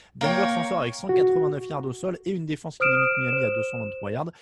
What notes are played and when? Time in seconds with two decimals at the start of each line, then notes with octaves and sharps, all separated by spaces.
0.21 A#3 A#4 C#5 G5
1.09 F#4
2.80 C5 D#6 F6 D7 E7
3.28 C5 E7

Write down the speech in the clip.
Denver s'en sort avec 189 yards au sol et une défense qui limite Miami à 223 yards.